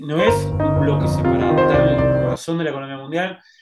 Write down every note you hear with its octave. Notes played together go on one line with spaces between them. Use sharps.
C5
G1 A#4
G1
D#4
G1
F2
C3 F4
F4
D#3
C5
C2 D5
C2 D5